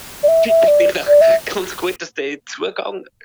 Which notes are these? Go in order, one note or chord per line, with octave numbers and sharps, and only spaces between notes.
D5
E5
E5
D5
D5
E5